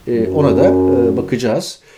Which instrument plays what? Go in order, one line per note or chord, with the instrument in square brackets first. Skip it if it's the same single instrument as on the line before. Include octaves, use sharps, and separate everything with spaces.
[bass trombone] F#2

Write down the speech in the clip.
E, ona da e, bakacağız.